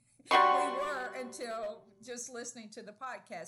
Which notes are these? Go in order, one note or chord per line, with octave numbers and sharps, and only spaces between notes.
G3 F#4 C6 C#6